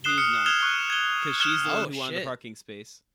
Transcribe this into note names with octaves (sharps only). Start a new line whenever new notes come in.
D#6 F#6 C7 E7 G7
D#6 F6 C#7
D#6 F6 G#6 E7 F7 G7
C#6 F#6 G7
G#6 G7
D#6 F6 G#6 E7